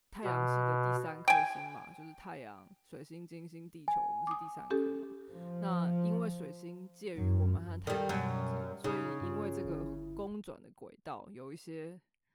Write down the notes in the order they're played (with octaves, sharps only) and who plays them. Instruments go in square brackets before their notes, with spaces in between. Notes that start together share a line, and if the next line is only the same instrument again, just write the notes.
[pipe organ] B2
[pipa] G5 G#5
[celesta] G#5
[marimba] D6 D#6
C#4 G4 A4
[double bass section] F3
F#2
[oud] D#3 G3 [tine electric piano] A4 D5
[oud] F#2 [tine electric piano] B2 G3
[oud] C#3 [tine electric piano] D#4 G#4 D#6
[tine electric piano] G2 F4
G1 E4